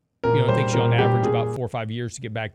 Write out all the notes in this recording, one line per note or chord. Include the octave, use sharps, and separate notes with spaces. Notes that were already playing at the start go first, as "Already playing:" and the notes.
A#2 A#4
G3 C5
A#2 A#4
G3 G4
A#2 G#4